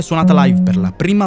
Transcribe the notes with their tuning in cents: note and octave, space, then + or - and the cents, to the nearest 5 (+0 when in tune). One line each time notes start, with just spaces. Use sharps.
F#3 -25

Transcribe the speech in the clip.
suonata live per la prima